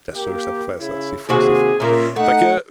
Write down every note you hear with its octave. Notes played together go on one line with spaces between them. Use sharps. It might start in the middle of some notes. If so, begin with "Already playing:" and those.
A#3 G4
C#3 E4
D#2 C3 F#4 G#4
A#2 C#3 A#4 E5
A3 D#4 F#5